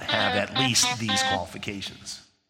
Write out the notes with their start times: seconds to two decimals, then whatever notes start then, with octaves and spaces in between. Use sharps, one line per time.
0.09 D4
0.20 C4
0.29 B3
0.56 C4
0.83 B3
1.09 C4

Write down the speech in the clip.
have at least these qualifications,